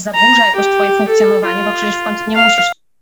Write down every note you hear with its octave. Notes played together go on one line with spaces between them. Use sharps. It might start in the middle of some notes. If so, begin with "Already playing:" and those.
A#5
G4
A4
F4
F5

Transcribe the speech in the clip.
zaburza jakoś twoje funkcjonowanie, bo przecież w końcu nie musisz